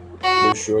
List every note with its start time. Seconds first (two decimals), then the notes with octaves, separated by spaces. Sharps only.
0.23 F#4